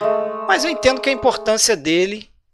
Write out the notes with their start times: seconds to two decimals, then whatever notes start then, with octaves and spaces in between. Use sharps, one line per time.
0.01 G#3 A3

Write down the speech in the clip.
mas eu entendo que a importância dele